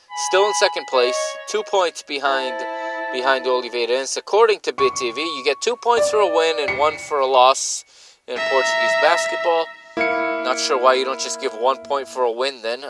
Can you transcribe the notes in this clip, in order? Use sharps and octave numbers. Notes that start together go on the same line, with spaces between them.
G#5 B5
C#5 D#5
E4 C5 A5
C#6
D5
C#7
E5 A#5
A#3 E4 F5 C#7